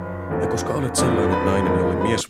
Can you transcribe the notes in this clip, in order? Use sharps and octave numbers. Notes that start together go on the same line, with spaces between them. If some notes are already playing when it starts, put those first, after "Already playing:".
Already playing: F#1 F#2 F3 B4
F1 D#2 D3 F3
F1 F2 D3 F3 D5
B4
G#1 F#2 F3 G#3 A#4
B4